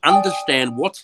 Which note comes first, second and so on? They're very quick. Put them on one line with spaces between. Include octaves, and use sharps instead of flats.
D#6 G5 G#5 D5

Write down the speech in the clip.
understand what's